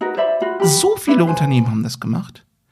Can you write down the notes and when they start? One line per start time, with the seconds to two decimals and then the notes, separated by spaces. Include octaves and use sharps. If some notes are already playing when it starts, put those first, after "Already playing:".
0.01 D#4 F#4 A#4 B4
0.17 C5 D5 E5 B5
0.42 F4 F#4 B5
0.60 G4 B5
1.07 D4 E4 B4 E5
1.26 B4 C5 G#5